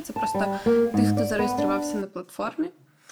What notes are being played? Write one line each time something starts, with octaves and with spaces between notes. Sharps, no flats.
A5
G3
A#3
G#2
D5
B3
D4